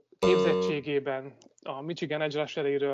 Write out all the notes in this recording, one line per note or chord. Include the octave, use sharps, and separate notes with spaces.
F#2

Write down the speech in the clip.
képzettségében, a Michigan Edge